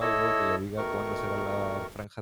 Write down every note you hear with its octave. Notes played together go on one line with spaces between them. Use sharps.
E4 A4 C#5 D#5 E6
B2 D#3 A3 A#4 C#6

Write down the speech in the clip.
algo que le diga cuándo será la franja